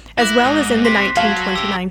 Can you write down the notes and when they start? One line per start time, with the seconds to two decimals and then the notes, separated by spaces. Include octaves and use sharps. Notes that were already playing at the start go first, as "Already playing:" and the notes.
0.18 E4 D6 F#6 A#6
0.44 G#2
0.85 C4 G4 C6 B6 C7
1.17 F#3 F5 A5 G#6
1.56 C#4 G4 E6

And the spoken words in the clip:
as well as in the 1929